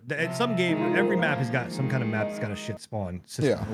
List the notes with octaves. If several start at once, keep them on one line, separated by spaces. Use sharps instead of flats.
C3 F3
D#3 G#3 D#4
F4
A#4
C5
F3 A#3 F5
D#3 G#3
D#5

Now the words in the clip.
The- At some game, every map has got some kind of map that's got a shit spawn system Yeah.